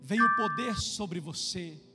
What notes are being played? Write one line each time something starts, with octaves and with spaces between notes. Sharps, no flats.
D6 G6 A6